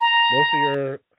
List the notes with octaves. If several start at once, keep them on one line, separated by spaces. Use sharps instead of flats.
A#5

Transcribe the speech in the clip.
most of your